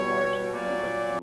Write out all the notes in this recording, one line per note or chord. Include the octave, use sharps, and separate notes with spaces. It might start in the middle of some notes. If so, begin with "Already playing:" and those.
Already playing: B2 G3 C#5
A#2 F#3 D5